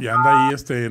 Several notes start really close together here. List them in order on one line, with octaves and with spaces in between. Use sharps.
F6 D#6 A5